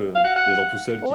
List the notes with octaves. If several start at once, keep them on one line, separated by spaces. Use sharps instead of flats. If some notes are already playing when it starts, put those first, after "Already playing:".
F5
F#5
F#5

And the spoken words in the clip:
Équipes, des gens tout seuls qui